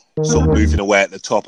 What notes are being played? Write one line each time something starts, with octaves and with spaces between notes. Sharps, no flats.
D#3
A#3
D#2 C4
D#2 C#4